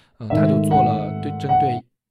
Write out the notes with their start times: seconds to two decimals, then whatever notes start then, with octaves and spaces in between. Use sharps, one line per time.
0.30 G#2 D#3 A3 E5
0.71 F#5
1.49 F#5